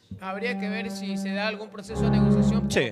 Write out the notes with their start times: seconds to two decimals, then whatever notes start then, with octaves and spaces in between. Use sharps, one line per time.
0.18 G3
1.91 C#2 C#3 F3 G3 G#3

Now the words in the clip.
habría que ver si se da algún proceso de negociación como Sí.